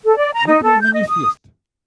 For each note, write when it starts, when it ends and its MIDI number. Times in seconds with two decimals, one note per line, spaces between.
0.05 0.15 69
0.17 0.30 74
0.34 0.44 82
0.47 0.60 63
0.63 0.78 69
0.81 0.90 91
0.93 1.04 75
1.08 1.28 87